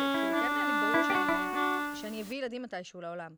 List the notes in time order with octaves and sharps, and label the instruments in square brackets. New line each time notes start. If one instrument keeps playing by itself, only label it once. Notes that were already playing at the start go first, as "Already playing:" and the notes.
Already playing: [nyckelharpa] C#4
[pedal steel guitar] E4
[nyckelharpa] D4
[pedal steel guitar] E4
G4
F#4
E4
F#4
[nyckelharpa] D4